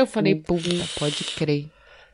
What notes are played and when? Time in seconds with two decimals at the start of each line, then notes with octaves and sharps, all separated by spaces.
0.20 D#3
0.65 F3